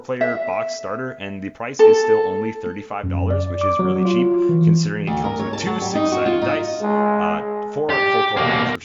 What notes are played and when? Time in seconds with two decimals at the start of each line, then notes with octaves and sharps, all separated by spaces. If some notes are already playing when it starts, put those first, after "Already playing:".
0.21 E5
1.79 A4
3.04 F#2
3.30 D5
3.61 D6
3.79 F#3
4.05 F4
4.49 E3
5.07 D2
5.24 A#4
5.39 C#5
5.53 A5
5.67 F#3
5.81 G3
5.95 D#4
6.12 F#4
6.26 F4
6.42 D#4
6.81 G#3
7.90 G4
8.37 B2 A#3